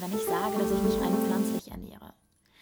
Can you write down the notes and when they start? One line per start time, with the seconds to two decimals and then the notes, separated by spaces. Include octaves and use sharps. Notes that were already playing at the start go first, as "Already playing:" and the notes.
0.13 A4
0.27 G4
0.42 G4
0.56 A3
0.70 G3
0.84 A3
0.98 C4
1.13 A3